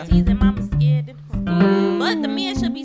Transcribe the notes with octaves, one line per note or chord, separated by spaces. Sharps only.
F3
G3
G3
G3
D3
G3
F3
G3
A#3